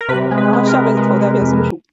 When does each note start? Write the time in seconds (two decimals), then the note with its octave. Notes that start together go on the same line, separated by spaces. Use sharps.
0.01 A#4
0.09 C3 B4
0.31 G#3
0.38 B4
0.53 G#3
0.67 A#4
0.75 G#3
0.97 G#3
1.19 G#3
1.41 F2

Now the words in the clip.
嗯，然后下辈子投胎变松鼠。